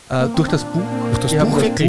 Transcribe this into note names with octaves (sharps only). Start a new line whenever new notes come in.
A#3
C4
A#2 D4
A#2
A#2 A#3
A#2 C4
A#2 A#3
A#2
A#2
A#2